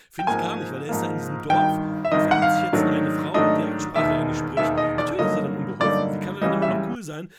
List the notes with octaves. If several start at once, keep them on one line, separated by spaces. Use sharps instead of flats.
G5
G#2 F3 A#3 G#5
G#2 F3 A#3
G#1 G2 D#3 G5
E5
G#1 G2 D#3 D#5
F#5
F5
G#2 D#3 F#3 A3 D4
G#2 D#3 F#3 A3 D4 D#5
E1 D#2 D#3 E5
E1 D#2 D#3 E5
D#5
D5
G2 D3 F#3 A#3 D#4 D#5
G2 D3 F#3 A#3 D#4 D5
C#2 C#3 E3 G3 D#5
E5